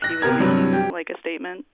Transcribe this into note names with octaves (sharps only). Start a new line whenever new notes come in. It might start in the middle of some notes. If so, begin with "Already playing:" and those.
F#6 A#6
C3 B3 G4 A#4 G#6
G2 C3 F#3
G4